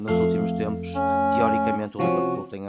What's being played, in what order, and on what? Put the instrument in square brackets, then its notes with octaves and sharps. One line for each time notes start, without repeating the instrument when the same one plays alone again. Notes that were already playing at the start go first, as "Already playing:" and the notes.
[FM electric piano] F2 A3 F5
[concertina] C#4
[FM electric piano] C3 F3 C#4 [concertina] F#4